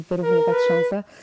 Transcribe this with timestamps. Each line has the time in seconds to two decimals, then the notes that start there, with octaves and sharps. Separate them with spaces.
0.23 A#4
0.52 B4